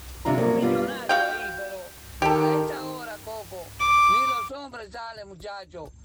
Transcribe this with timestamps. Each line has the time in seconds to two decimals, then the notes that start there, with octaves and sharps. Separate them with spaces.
0.25 G2 C3 D4 F4 A#5
0.38 G2 F3 F#3 A#3 A4
0.62 G2 G3 B3 F4
1.09 F#4 F5 G5
2.22 D#3 G4 A4
3.80 D6